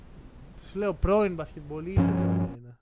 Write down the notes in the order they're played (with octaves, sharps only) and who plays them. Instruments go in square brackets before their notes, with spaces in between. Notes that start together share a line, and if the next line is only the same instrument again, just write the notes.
[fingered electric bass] G2 F3 C#4